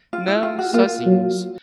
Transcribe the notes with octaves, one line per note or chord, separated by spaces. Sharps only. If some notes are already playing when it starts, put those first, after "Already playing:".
F4
E4
F4
F#4
A#3 F4
F#3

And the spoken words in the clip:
Não sozinhos.